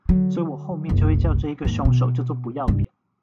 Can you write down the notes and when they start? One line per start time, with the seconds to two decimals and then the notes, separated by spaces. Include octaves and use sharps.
0.09 D3 F#3
0.89 F#1 C2
1.65 D#2 G#2
1.85 B2
2.68 C2 G2